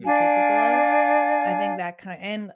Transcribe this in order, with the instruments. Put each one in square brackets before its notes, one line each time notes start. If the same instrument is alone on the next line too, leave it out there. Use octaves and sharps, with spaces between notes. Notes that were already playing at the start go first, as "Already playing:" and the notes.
[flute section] D4 D5 F5 G#5